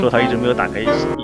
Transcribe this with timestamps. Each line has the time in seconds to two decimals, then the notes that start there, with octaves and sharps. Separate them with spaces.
0.16 A2 F#3 A3 C4
0.84 F2 C3 D#3 D4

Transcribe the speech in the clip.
说他一直没有打开音